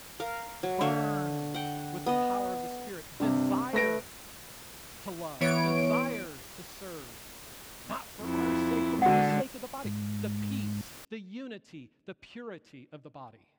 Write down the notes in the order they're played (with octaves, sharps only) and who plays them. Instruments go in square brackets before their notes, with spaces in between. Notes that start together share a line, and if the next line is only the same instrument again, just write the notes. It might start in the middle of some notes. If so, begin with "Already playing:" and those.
[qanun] A#4 F5
F#3
D3 C#5 E5 F5
F#5 G5
B3 D#5
[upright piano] G2 C3
A3 B4 A#6 D7
[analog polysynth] E3 B3 C#5 D7
[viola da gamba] F2 E4
[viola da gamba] D3 G#3 [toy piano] F#4 F#5
[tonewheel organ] G#2